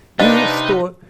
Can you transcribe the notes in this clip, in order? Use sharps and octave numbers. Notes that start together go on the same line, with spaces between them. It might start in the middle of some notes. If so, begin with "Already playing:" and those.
C3 D4 D#4 B4 D#5 F5